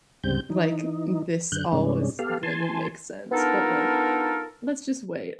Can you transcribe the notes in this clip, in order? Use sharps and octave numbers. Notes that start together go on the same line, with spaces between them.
D2 G#2 C#3 G3 C4 G6
E3 D#4
F#2 D3 F#6 G6
G2 C3 G#3 C#4 D4
B3 G4 A4 F5
E3 G#5 A5 C6
B3 D4 D#4 F4 A4 A#4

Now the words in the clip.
like this all is good and makes sense, but like let's just wait.